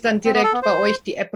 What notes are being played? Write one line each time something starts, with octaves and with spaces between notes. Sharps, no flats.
C4
B3
A4
B3
C5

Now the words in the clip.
dann direkt bei euch die App